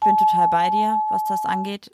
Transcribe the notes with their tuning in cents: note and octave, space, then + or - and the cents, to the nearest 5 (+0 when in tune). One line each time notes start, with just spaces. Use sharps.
A5 -40